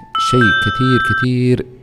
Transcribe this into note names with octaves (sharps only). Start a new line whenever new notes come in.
E6
G6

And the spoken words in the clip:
شيء كثير كثير